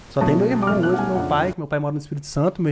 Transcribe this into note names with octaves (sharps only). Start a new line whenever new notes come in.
B2 F#3 A3 C#4 A5
D6
B2 F#3 A3 C#4 F6
F#6
F#5
G#5
F2 C#3 F3 A3 D4 F#5